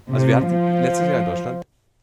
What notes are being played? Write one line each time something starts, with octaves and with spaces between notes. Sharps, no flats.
C3
F3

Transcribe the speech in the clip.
Also wir hatten letztes Jahr in Deutschland